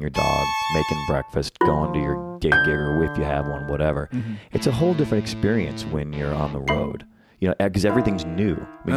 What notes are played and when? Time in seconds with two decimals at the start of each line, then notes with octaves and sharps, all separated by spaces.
0.14 A5 C#6
1.61 F3 F4
2.52 D3 G6
4.54 A2
6.13 D#2
6.68 A3 B5 C7
7.89 D#3 E4 F5